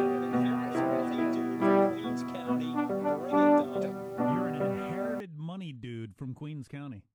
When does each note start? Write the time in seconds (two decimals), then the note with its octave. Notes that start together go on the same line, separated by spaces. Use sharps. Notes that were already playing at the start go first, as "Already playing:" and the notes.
Already playing: B2 G4
0.33 B2
0.75 C3 E4
1.18 E4
1.61 G3 E4
2.04 B2
2.47 B2 B3
2.75 D4
2.89 G3
3.03 D4
3.32 G3 D4
3.75 G3
4.18 B2 D4
4.60 G3